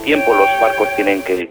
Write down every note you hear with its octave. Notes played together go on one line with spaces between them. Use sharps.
C#5 G5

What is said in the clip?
tiempo los barcos tienen que